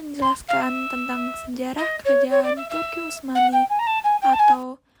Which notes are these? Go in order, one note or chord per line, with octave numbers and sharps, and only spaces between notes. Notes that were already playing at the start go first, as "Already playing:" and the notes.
C6
F5
E5
D#5
C#5
C#5
D5
E5
E5
F#5
G5
G#5
A#5
A5
G#5
G5
A5
G#5